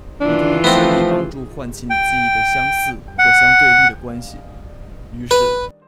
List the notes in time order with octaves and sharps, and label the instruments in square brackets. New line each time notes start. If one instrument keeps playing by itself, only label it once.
[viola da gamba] D#3 E3 F4 [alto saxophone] D4
[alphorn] F3 [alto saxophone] A3 [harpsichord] B3 C4
[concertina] G5
F#5
[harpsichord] B4